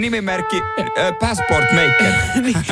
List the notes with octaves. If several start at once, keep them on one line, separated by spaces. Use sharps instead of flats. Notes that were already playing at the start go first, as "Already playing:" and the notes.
A4
A#4 F#5